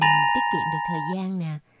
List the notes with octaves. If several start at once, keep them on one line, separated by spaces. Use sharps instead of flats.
G#5 A#5 B5 A6 A#6 F7